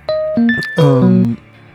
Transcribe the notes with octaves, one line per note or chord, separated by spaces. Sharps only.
D#5
A#3
A6
B4
F#3